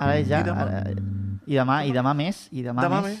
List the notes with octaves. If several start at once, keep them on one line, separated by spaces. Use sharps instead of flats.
G2 G3 A3 C#4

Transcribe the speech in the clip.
Ara ja... I demà? Ara... I demà, i demà més, i demà, Demà més.